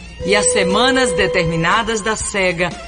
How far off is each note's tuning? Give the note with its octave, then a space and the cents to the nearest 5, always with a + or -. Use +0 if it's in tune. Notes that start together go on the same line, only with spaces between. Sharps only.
B4 +10